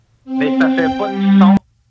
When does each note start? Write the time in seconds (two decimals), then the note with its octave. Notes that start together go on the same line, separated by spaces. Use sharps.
0.25 C4
0.65 G5
1.04 G3